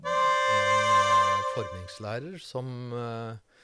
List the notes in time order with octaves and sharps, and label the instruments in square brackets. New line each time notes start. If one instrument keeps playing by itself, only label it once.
[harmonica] C5 D5